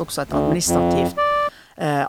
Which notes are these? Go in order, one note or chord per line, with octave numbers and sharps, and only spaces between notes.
D2
F2
D5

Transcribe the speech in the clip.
også et administrativt eh,